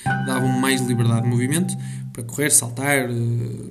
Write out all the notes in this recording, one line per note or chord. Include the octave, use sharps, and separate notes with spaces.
C3 F#3 G3 G5 F#6